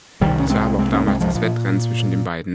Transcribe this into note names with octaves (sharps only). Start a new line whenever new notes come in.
C2 C3 D#3 G3
C#4
G#3 C4
G#3 C4
A#3 C#4
G#3 C4
F3 G#3
A#2 F3